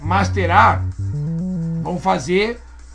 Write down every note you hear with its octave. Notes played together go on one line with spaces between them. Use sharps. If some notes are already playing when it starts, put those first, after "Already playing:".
G2
F#2
G2
D3
E3
F#3
E3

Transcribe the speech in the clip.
Master A vão fazer